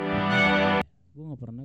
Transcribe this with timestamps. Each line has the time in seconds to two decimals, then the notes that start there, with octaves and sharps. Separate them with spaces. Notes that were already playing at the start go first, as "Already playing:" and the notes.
Already playing: E3 G3 B3 D4
0.30 F#5